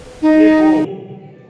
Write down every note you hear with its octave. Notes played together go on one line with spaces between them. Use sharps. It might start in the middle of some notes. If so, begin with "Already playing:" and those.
D#4